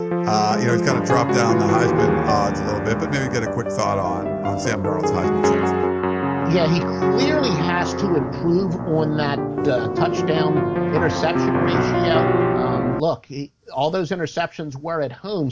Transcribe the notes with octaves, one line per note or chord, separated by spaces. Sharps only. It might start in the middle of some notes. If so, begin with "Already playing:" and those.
Already playing: F3 A4
F3
G#3
G#3
F3
G2
C#3 G#4
G#3 F#4
E3 F4
E3 F#4
G4
D#2
G#4
D#2
G#4
G2 D5
G2
G2
G#3
G#3
G2
G2 D5
G3 D5
G#1 E5
D#3 F5
G3 E5
G2 F5
F#2 C5
D#3 A4
F#2 G#4
G#3 F#4
F#2 G#4
F#2 F#4
F#2
F#2
C#3
F#2
F#3
F#2
C#3 F#4
F2
F3
F2
F2
C#3
B1
B1
A#2
B1
A#2
A#2
D3 G4
G2 F#4
G#1 F#4
G#1 F4
F3 F#4
F3 F#4
G1 F4
F3
F2
F2
C3
G1
B1 F#4
B1 F4
B1 G4
F#4
F3
G4
B1
A2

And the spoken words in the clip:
uh, you know, he's kind of dropped down the Heisman odds a little bit, but maybe get a quick thought on, on Sam Darnold's Heisman chances. Yeah, he clearly has to improve on that uh, touchdown interception ratio. Um, look, he, all those interceptions were at home.